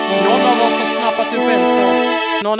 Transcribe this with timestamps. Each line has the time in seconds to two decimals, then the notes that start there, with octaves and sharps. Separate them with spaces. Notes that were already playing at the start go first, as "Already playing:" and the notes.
Already playing: A3 D4 F#4 A4 D5
0.09 G3
1.35 B3 E4 A4 E5